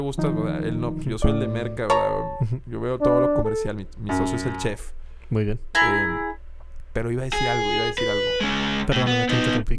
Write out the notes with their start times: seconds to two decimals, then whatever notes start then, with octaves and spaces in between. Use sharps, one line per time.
0.18 D#3 F3 D#4
1.22 A2 D5
1.90 C#5 A5 A#5
3.01 D4
3.45 A4
4.09 F#2
5.75 E4 G#4 A#5
7.33 G#4
7.98 B4
8.40 G#3 C#4
8.93 A2
9.07 B3
9.29 B3 D#4